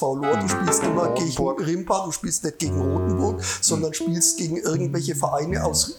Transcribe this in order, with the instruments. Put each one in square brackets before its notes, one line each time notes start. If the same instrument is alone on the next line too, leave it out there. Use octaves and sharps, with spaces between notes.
[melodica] G#4 E5 F#5
[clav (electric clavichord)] F2 [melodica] G4 G5
[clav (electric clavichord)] F#2 G#3 A4
[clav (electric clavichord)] C2 C#3 A3 [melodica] G#3
[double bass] F#2
[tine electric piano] E4
C#3
D#2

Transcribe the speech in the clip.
Lohr, du spielst immer Rotenburg. gegen Rimpa, du spielst nicht gegen Rotenburg, sondern spielst gegen irgendwelche Vereine aus